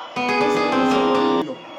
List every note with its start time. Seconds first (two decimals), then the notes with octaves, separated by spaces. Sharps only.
0.16 B3
0.29 G#4
0.41 D4
0.56 G#4
0.72 C4
0.91 A#3
1.15 D4